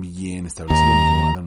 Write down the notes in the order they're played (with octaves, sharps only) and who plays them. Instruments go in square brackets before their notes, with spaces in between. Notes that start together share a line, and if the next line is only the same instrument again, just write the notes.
[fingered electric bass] D#2 [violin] A#5